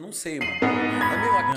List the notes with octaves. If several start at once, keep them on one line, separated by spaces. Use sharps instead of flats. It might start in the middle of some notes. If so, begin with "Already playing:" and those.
C7 D#7 F#7
G#2 B3
A#5 B5 G#6